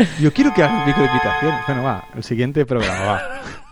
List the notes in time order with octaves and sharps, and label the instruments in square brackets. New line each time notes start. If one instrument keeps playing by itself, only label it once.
[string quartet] A4 F#5 A5 C6 D#6 G#6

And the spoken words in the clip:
Yo quiero que hagas microimitaciones. Bueno, va, el siguiente programa, va.